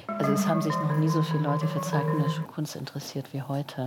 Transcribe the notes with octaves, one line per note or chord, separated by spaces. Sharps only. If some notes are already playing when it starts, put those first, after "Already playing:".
G#3
G3
G3
F3
E3
D#3
E3
D#3
E3
F#3
F3
D#3
E3
E3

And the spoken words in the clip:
also es haben sich noch nie so viele Leute für zeitgenössische Kunst interessiert wie heute.